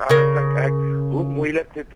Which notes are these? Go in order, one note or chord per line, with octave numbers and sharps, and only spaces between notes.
C#3 A#4